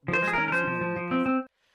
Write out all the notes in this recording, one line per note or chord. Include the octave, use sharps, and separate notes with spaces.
F3
C5
G#3
G#4
C#4 A#4
A#4
F3 C5
F3
F3
F3
C4
C4